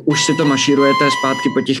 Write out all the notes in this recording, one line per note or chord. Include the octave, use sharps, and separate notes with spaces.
B5
B5
C6
B5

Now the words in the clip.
už si to mašírujete zpátky po těch